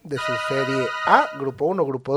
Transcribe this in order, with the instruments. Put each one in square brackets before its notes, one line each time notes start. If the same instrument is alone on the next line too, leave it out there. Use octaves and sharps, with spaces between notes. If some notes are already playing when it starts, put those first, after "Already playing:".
[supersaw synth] D#5 B5 D#6 F6 F#6 A#6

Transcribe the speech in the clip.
de su Serie A, Grupo 1, Grupo